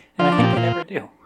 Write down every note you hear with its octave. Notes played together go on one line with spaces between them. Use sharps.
F3 F4
D4
A#2
G4
A#2 F4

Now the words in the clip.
And I think they never do.